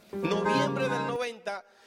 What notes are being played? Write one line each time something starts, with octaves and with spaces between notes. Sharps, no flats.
G3
F3 A#3
G3
G#3 D#4 G#4 C5
C#3
A#3
D#4 G#4 C5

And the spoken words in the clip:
Noviembre del 90